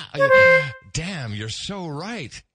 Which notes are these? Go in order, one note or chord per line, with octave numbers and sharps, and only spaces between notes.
C#5
C5